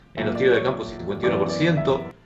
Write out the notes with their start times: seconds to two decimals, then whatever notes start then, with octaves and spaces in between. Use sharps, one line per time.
0.17 B1 A#2 A#3 E5
0.35 D5
0.52 C#5
1.23 F#2 E3 B3 D5
1.49 D5
1.77 E5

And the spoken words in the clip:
En los tiros de campo, 51%,